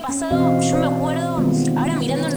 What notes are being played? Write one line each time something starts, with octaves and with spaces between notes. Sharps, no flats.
C#4
B2 E3 C4 F#4 D#5 F5
C5 D5
D#3 G3 G#3 B3 C4 F4
B4 C#5